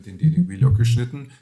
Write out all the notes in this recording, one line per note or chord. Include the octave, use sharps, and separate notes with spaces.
D#3
F3
C3
G2
A#2